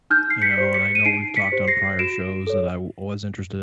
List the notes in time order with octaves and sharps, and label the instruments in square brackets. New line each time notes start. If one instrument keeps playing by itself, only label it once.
[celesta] D#4 F6 G6
C7
B6 C#7
G4 C5
B6 C#7
D#7
D#4 C7 D7
B6 C#7
G4 C5
A#6 C7
F#4 D7 E7
A4 C#5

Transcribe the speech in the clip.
you know, and I know we've talked on prior shows that I w- was interested